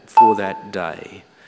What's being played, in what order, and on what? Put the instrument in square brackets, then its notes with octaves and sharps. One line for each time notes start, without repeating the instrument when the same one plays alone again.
[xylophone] A5